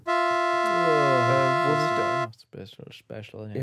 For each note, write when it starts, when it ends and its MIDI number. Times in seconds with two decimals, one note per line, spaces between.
0.07 2.24 65
0.07 2.24 76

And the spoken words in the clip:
Oh, Äh, wo das sich da- Weihnachtsspecial, Special, Ja.